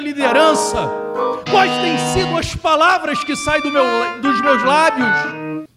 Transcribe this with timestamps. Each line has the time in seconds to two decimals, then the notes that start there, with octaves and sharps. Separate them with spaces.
0.20 G#3 A#3 D4 G5
0.54 D#3
1.14 C4 B4 C#6 D6
1.46 D#3 B3 D#5
3.10 D6
3.76 F4
4.25 G4
4.43 G4 B4
4.64 F#3
4.77 A4
5.01 D3 D4 A4 F#5 F#6
5.24 D#3 C4 D#4